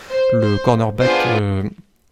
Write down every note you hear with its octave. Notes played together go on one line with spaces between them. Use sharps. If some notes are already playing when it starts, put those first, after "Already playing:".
C5
C5
B3 D4 F4 G#4 C5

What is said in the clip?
le cornerback euh,